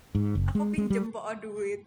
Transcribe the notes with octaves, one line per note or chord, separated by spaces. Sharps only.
G#2
F#1
G#3
G#3
G3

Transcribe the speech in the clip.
Aku pinjem po duit.